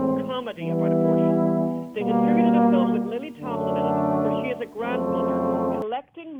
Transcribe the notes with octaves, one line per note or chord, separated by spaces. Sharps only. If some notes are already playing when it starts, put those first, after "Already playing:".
Already playing: A2 E3 G#3 C4
E3 G3 B3 E4
B2 G3 A#3
F#2 D3 F#3 A3 D4
F2 C#3 F#3 A3 C4